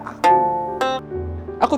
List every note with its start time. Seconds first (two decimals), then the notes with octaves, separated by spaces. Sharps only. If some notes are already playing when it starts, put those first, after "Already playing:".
0.24 F3
0.81 C4